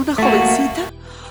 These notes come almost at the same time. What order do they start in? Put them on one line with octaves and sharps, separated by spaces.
A3 F#4 A#3